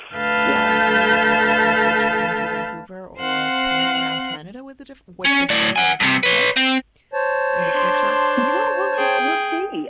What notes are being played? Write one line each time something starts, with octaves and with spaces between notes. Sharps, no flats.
D2 A4 B4 F5 A5 G6
C4 C5 F5 F#5 F#6
C#4
A2 D5
F#5 G#5
G2 C3
B4 C#5
C4
C5 C#5 A5
D4 C6
G#4 G5